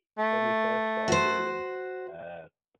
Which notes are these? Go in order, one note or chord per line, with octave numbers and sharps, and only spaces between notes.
A3
F#4 C5